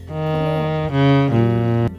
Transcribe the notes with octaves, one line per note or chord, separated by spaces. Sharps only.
D#3
C#3
A#2